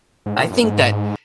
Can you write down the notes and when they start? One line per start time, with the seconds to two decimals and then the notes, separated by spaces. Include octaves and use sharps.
0.26 G#2
0.39 A#2
0.51 F#2
0.63 G#2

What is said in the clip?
I think that